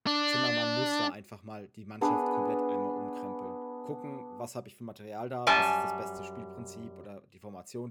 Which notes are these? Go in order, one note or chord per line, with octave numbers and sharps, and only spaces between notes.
D4
B3 D4 G#4 B4
F#2 G3 G#5 A5